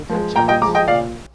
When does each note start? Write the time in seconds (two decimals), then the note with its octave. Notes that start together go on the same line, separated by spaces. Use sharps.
0.09 F3 G#3
0.36 A#2 G5 A#5
0.48 D#5 G5
0.62 F3 G#3 A#5 D6
0.75 D#5 G5
0.88 A#2 D5 F5